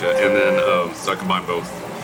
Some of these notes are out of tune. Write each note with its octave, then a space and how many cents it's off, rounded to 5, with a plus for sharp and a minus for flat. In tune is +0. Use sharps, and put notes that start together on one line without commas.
C5 +5